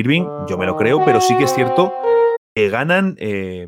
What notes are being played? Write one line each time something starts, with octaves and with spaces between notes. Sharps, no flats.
D3
D#3
F#4
C4
A#4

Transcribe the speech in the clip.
Irving. Yo me lo creo, pero sí que es cierto que ganan,